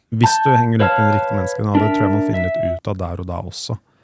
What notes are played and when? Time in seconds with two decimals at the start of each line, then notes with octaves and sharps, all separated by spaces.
0.24 A5 G6
0.80 B4 C#5 F5 A5 F6
1.75 D4 A#4 E5
2.34 E5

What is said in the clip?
Hvis du henger rundt med de riktige menneskene. Det tror jeg man finner litt ut av der og da også.